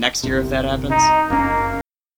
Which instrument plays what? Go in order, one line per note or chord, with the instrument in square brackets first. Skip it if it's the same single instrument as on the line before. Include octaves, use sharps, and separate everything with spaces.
[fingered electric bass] G1 C2 C3
[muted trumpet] D#4
[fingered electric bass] F#1 C#4 [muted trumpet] A#3